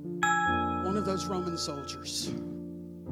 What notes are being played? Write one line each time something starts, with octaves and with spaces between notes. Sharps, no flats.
G#5 E6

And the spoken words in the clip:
one of those Roman soldiers,